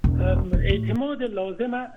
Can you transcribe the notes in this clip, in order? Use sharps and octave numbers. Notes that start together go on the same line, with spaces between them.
E1
D#1
A2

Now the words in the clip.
اعتماد لازم